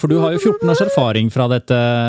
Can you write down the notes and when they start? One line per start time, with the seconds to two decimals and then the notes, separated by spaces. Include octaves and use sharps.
0.09 G4
0.34 G#4
0.41 G4
0.48 G#4
0.59 A#4
0.77 C5
0.84 C#5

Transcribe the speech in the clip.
For du har jo 14 års erfaring fra, dette,